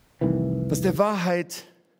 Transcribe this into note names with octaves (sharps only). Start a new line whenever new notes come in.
F1 C2 D#3 E3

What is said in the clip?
was der Wahrheit